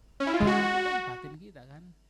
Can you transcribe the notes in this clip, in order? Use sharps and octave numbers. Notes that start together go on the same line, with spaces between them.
C#4
E4
F4
G#3
F#4